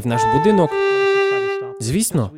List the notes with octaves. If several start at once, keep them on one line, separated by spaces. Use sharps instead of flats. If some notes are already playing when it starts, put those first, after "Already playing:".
A4
G4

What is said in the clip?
в наш будинок, звісно,